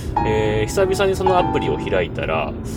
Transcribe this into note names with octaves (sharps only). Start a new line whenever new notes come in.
C#2 C#3 E3 G#5 A#5
E2 B2
G#5
D#2 C#3 E3 G5 A5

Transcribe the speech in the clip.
えー、久々にそのアプリを開いたら、